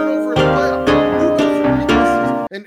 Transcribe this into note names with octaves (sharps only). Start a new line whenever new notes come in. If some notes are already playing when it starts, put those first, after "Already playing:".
Already playing: G#3 D#4 A#4
D#2 D#3 C4 G4 D5 F5
D2 D3 G#3 D4 G#4 D#5
F2
D4 G4 A#4
C2 C3
D2 D3 A#3 F4 A#4 D5
C3